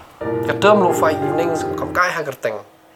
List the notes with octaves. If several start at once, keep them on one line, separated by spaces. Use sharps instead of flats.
C2 A#2 A#4 D5
G4 A#4
G2 D3 F4 G#4
D#4 G4
F4 G#4
D#4 G4
F2 D#3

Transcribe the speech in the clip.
ka term lo fi evenings kam kai ha kerteng